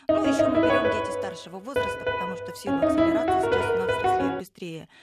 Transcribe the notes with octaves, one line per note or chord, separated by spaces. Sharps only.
D#4
C#4
D#4
E4
B4
C#5
B4
B4
B4
C#4
D#4
E4
F#4
A#4
B4
A#4
B4
F#4
C#4